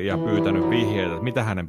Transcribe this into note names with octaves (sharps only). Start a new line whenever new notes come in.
E3
G3
F#3
G3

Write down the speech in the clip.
ja pyytänyt vihjeitä, että mitä hänen